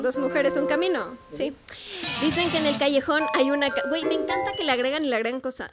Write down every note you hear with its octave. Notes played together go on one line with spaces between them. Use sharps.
F3 C5
F4 B4
G3 A#3
F2 E5
E2 G3
C#3 A3
D#5 A5 C#6 D#7
C#5 F6 G6
D#4 F#4 G4 A4 B4 D#5
C5 G5 B5 B6 C7
F#7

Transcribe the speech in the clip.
Dos mujeres, un camino. Sí. Dicen que en el callejón hay una. Güey, me encanta que le agregan y le agregan cosas.